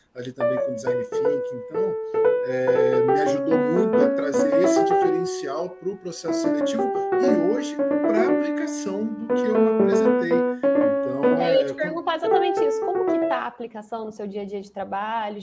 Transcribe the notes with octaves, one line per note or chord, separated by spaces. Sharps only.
D5
C#5
B4
A4
B4
A4
A4
B4
B4
A4
A4
G4
C#4
B3
A3
B3
C#4
B3
C#4
C#4
E4
G4
G4
F#4
E4
D4
C#4
G4
G4
F#4
C#4
D4
C#4
D4
E4
F#4
D4
B3
A3
G3
A3
B3
B3
C#4
D4
C#4
B3
C#4
A4
G4
A4
G4
F#4
E4
E5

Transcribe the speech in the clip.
ali também com Design Thinking. Então, é, me ajudou muito a trazer esse diferencial para o processo seletivo e hoje para a aplicação do que eu apresentei. Então, é, eu ia te perguntar exatamente isso. Como que está a aplicação no seu dia a dia de trabalho?